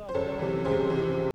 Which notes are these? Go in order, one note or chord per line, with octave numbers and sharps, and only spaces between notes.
C5
C#2 A4 C#5
C3 E3
C#2 G#4 C5
C3 E3